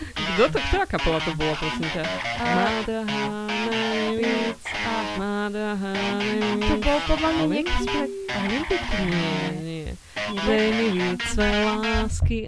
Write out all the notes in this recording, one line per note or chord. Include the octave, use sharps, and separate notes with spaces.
D#3
E3
D#3
C#3
C#3
D#3
C#3
B2
F#2
F#2
A#2
G#2
A#2
C#3
A#2
B2
A#2
G#2
G#2
F#2
G#2
G#2
A#2
B2
A#2
B2
D#3
E3
D#3
D#3
C#3
B2
B2
B2
G#2
A#2
G#2
F#2
G#2
E3
F#2
A#2
G#2
B2
A#3
B3
G#3
A#3
A#3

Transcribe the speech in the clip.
Kto to, ktorá kapela to bola, prosím ťa? Nejmi víc. Víc. to bol podľa mňa nejaký spevák. Olympik to nie. Nie, nie. Nebol Dej mi víc své lásky.